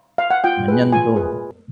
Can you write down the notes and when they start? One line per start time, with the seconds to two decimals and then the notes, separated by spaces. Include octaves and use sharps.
0.18 F5
0.30 F#5
0.44 F4 G5
0.68 G#4 B4
0.92 F4 G#5
1.16 G#4 B4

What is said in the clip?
menyentuh.